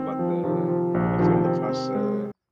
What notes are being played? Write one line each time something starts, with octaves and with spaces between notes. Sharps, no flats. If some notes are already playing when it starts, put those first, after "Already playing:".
Already playing: D#3 F#3 C4
F3
C3 D#3 F3
F3
A#1
C3 D#3 F3
C4
C4
G#3